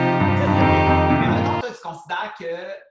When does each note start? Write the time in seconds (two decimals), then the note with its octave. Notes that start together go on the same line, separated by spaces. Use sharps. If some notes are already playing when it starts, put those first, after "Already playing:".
Already playing: C3 F3 D#4 G4
0.20 G2
0.47 G2 D#3 C4 D#4 G4
0.61 F2
0.87 F2
1.10 C3
1.19 A#2
1.28 G2 A#3 F4